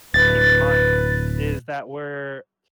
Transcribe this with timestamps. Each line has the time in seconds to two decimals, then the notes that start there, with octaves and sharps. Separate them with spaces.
0.14 D1 B4 A6